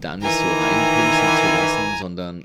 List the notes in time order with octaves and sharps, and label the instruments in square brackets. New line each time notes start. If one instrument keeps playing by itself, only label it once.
[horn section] D#3 E3 [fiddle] G#5 A#5